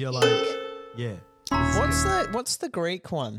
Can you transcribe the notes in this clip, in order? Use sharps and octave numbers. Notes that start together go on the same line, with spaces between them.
C#4 A4 A#4 C5
D#1 C#4 C#5 E5 A#5 C6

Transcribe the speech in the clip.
you're like, yeah, this is What's good. the What's the Greek one?